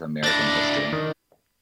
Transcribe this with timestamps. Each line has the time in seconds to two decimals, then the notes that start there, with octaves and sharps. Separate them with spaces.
0.23 D4 E4 A6 A#6
0.92 D#3